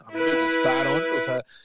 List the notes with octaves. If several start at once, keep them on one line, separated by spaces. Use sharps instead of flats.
E4 B4